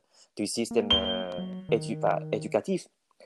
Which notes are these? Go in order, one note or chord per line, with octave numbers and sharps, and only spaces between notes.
A#3
G7
F#3
D#3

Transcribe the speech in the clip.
du système éducatif.